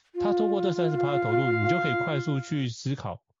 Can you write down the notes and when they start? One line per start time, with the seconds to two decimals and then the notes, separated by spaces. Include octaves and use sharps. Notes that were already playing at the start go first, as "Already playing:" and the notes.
0.15 F4
0.91 F5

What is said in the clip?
他透过这三十趴的投入，你就可以快速去思考